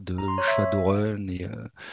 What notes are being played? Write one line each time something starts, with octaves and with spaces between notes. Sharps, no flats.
A#5
C6
C#5
E5